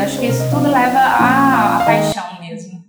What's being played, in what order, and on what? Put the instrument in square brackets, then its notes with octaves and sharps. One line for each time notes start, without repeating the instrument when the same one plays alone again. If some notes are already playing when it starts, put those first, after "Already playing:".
Already playing: [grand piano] C#3 G#3 C4 D#4
C5
A#4
D#5
F3 C4 D#4 F5
F#5
F#5
A#2 F3 A#3 C#4
F5
F5
D#3 G#3 D#4 D#5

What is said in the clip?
Acho que isso tudo leva à, à paixão mesmo.